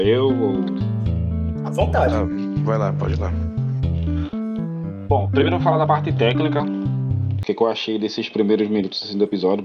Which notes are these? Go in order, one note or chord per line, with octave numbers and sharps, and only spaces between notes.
A2
C4
G3
A2
E2
A3
D3
E2
D4
G3
D3
G2
E2
A3
C3
E2
D4
A3
E3
G2
G2
C4
D3
G2
C3
D4
G3
C3
G2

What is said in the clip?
Eu ou. À vontade. Ah, vai lá, pode ir lá. Bom, primeiro eu vou falar da parte técnica. O que, que eu achei desses primeiros minutos assim, do episódio.